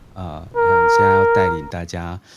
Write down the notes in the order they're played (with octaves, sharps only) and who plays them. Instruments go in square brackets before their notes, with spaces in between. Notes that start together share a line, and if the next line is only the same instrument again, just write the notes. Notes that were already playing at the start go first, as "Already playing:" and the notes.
[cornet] A#4